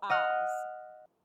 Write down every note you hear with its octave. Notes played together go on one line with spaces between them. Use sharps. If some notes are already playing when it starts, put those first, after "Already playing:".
D#5 F#5 F6